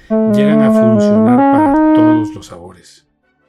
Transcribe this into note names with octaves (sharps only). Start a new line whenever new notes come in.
A3
G#3
A3
A3
G#3
A3
B3
C#4
D#4
C#4
D#4